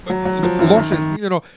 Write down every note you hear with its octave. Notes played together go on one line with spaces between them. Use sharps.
F#3
F#3
F3
F#2
D#3
D#3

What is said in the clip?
loše je snimljeno,